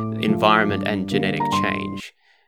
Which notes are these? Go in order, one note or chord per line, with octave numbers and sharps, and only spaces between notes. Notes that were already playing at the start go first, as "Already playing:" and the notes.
Already playing: A2 D6
F3 A3
G2
D3 G3 A#3
A#5
G2 C6